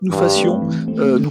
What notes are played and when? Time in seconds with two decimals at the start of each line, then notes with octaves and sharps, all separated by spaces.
0.10 G2 E3
0.36 A3 C4
0.62 E3
0.88 A3 C4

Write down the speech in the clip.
nous fassions, nous